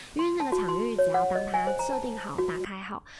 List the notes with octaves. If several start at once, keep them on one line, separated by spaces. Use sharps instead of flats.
C6
A5
F#4
C6
C#5
F#5
D#5
G#5
C5
A#5
A5
F#4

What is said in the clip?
因为那个场域只要当它设定好、打开好，